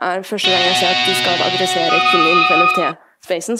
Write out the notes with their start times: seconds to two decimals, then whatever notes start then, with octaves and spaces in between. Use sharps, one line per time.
0.45 F#4 D#5
1.89 D#6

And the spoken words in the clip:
er første gang jeg ser at de skal adressere kvinner innenfor NFT-spacen.